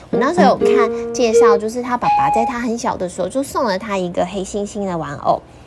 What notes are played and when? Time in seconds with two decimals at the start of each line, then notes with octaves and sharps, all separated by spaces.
0.13 A#3
0.37 G3
0.61 A#3 G#4
1.32 A#4
2.05 G#5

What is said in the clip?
我那时候有看介绍，就是他爸爸在他很小的时候就送了他一个黑猩猩的玩偶，